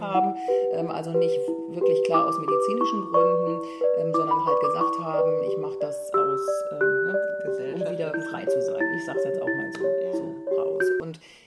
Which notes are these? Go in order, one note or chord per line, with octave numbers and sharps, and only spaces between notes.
E4 F#5
G4 B4
E4
G4 B4
E4
G4 B4
E4 D6
G4 B4 D6
E4 C#6
B4 D5 C#6
E4
B4 D5
E4 D6
B5
B4 D5 C#6
D6
E4 C#6
B4 D5
G4
D5
G4 E6
D5
G4 F#6
D5
G4
D5
E4 G6
G4 C#5
E4 A6
G4 C#5
E4 A6
G4 C#5
E4
G4 C#5
F#4 G6